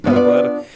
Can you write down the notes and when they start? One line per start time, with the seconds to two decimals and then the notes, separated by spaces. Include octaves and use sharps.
0.04 D4
0.07 B3
0.10 B4
0.13 F4
0.16 D5